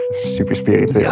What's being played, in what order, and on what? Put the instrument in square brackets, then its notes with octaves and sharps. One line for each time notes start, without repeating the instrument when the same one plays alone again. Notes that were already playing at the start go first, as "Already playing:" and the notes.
Already playing: [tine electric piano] B4
C3 G3 C4
B2 F#3 A3 C4 A4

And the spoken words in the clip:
dat is super spiritueel.